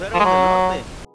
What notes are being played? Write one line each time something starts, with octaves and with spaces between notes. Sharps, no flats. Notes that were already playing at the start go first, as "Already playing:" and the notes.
F3
G#3
F#3